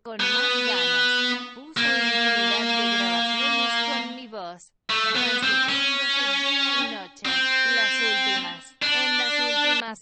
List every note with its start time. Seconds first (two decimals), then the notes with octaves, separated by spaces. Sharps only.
0.20 B3
1.77 A#3
4.90 A3
5.16 B3
5.43 C4
5.69 C#4
7.25 C4
8.82 D4